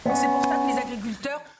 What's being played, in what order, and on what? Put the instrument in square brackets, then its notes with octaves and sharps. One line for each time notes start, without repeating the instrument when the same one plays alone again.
[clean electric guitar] B3 C#4